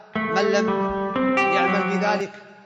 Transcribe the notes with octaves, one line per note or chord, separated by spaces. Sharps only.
A3
G3
C4
G4
F#3